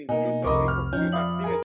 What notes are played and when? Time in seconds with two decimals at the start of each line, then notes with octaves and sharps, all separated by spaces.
0.09 B2 A#3 D#4 G#5
0.44 F1 C2 A#4 D#5 B5 C#6 D6
0.68 F6
0.93 F2 C#4 D#4 G6
1.12 D5 E5 F5 B5 D#6 F#7
1.44 G#4 A#4